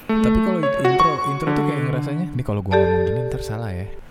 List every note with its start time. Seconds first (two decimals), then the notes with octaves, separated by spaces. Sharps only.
0.09 A3
0.63 C#5
0.85 F#4
1.00 C#6
1.47 D3
2.71 G4 A4 D5 A5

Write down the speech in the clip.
Tapi kalau intro, intro tuh kayak ngerasanya, ini kalau gua ngomong gini ntar salah ya,